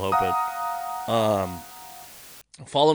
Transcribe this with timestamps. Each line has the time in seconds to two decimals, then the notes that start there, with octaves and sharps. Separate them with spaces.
0.12 F5 F#5 A#5 D#6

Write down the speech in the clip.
hope it. Um, follow